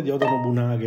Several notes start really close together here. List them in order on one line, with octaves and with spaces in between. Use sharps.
D#5 A5 A#5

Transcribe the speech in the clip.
di Oda Nobunaga